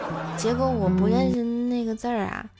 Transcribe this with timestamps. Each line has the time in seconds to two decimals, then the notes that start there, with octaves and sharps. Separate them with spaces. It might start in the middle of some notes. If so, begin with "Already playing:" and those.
Already playing: D#4
0.10 E3
0.48 E2
0.87 F#3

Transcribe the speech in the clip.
结果我不认识那个字儿啊，